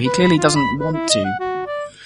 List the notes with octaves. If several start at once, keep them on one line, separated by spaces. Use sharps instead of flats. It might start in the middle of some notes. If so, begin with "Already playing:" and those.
B4
B5
F4
B5
B4
E4
D#5
F#5
F#4
D5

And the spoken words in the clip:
He clearly doesn't want to.